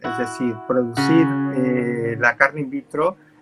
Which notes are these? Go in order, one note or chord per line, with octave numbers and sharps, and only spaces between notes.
E4 F#4
C#3 C#4 F#4